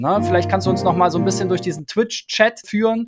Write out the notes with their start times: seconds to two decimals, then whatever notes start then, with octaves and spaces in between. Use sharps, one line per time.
0.14 G2 D#3 A#3 F4
0.65 C3 G3 A#3
1.14 A#2 G3 A#3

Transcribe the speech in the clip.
Ne? Vielleicht kannst du uns noch mal so ein bisschen durch diesen Twitch-Chat führen.